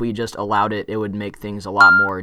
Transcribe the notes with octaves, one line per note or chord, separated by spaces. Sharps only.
F6